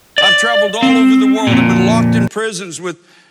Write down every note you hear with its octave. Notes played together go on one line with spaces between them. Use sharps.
D5
C4
F2 A#2